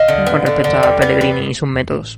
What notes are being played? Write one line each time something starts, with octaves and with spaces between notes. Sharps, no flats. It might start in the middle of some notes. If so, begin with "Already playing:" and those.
Already playing: D#5 F5
D3
B3
D3
D3
G3
B3
B3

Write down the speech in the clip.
con respecto a Pellegrini y sus métodos.